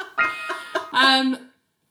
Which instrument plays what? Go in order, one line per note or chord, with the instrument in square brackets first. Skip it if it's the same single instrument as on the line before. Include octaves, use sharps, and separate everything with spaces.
[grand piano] D#6 F6 A#6 C7 D#7